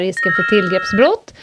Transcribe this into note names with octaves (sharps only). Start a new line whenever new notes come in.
A#6
E6
G#6
F6
E7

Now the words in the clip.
risken för tillgreppsbrott.